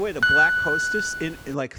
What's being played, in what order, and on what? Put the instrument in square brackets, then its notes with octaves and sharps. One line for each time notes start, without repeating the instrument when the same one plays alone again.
[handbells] F#6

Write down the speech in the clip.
way, the black hostess, in like